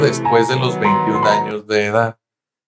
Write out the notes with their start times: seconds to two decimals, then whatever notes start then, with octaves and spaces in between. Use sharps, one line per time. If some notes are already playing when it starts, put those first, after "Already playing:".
Already playing: C3 E3 A3
0.25 G#5 A#5
0.55 D#3 F#3 B3
0.84 A#5 C6
1.15 C6
1.23 B5
1.30 A#5